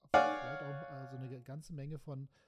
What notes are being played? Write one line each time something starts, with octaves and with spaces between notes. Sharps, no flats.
C#5 D5 F5 F#5 G#5